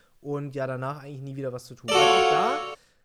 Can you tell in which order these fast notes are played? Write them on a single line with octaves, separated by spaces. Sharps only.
D5 A4 F#4 F4 C#5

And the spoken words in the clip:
und ja, danach eigentlich nie wieder was zu tun. Und auch da